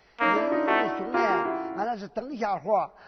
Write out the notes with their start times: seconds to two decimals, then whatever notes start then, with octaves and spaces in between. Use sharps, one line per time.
0.20 A#3 C#4 D#4
0.36 D4 E4
0.51 D#4 F4
0.67 A3 E4 F#4
1.14 A#3 F4 G4
1.30 F4 G4
1.45 E4 F#4